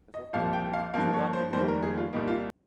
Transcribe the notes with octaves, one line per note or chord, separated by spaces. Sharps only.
D#5
C2 A#2 F3 F5
G5
F5
G2 F3 A#3 F5
C#5
C5
F1 D#2 D#3 G3 A#3 C5
A#4
G#4
F4
C2 A#2 G3 A#3 D#4
F4